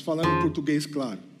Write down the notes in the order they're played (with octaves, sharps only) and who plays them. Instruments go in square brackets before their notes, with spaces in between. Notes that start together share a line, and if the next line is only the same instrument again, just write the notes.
[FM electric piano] F2 D#3 C#4 G#4 [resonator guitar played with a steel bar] F3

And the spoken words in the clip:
Falando português claro.